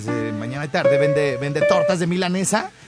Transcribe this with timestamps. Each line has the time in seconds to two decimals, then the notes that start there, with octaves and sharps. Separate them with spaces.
0.08 D4
0.84 C#5
1.61 D5